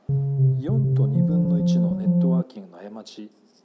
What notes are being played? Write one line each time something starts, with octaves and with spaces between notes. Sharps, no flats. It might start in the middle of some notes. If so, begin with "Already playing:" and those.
C#3
C3
C3
C3
C#3
F3
F3
F3
F3
F#3
F3